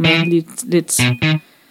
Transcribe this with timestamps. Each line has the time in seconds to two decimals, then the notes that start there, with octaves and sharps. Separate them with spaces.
0.05 E3
1.00 B2
1.23 D#3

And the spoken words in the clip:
med lidt, lidt